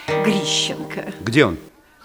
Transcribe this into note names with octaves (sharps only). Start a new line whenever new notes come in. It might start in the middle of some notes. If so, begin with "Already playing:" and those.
D#3 G3